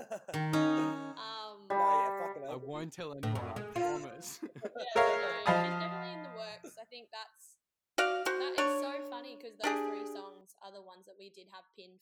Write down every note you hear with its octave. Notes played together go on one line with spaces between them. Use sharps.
D#3
C#4 D#4
G3
A2
F#2
G#3
F4
G#4 A#4 C#5 E5 F5
F3 D#5 F5 A5 B5 D#6
F#4 D5 F5
F#4 C5
D4 C#5
D4 G4 G#4